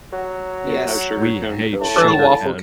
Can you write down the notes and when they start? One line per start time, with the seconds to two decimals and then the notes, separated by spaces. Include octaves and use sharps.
0.13 F#3
1.81 A2 A5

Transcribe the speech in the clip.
Yes. Anti-sugar We cone hate Coke. Pro sugar waffle cone.